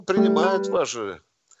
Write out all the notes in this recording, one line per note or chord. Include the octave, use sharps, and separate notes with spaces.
G3 A3
B4